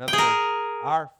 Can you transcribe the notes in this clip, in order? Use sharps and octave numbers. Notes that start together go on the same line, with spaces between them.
G5
G#4
A#4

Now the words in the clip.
other words, our